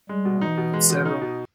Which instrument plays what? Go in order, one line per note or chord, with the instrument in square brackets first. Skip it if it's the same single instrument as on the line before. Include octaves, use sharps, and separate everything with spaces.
[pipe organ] G3 [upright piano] G#3
[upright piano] B2
[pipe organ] E3 [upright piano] D#4
[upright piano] B2
G#3
B2
D#4
B2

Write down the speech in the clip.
uh, etc.